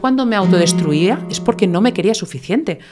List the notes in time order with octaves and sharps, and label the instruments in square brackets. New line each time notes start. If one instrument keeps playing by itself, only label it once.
[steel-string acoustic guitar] F3 F#3 G#3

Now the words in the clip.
cuando me autodestruía es porque no me quería suficiente.